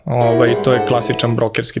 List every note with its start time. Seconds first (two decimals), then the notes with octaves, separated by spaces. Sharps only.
0.21 E4 F#4 G4 A#4 E5
0.46 G#2 G3 G#3 B3 C4
0.72 G#2 D4 A4 C5 F#5
1.00 D#4 E4 B4